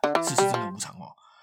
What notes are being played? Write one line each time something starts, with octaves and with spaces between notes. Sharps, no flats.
D3
E3
F3
G3
F3